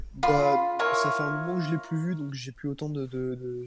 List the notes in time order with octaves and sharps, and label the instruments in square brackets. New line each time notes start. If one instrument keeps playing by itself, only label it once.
[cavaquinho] F4 B5 C6
E4 F4 A#4 C#5